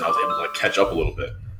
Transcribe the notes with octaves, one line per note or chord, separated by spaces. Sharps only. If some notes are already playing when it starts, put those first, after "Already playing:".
C#6
D6
C6
D5
E6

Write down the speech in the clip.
And I was able to like catch up a little bit.